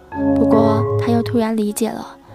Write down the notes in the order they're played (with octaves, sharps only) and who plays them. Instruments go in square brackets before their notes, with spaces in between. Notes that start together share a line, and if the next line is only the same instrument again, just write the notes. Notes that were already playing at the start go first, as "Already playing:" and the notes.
[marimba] F2 [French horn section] C#3 G#3 C#4
[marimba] G#2
A2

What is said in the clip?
不过，他又突然理解了，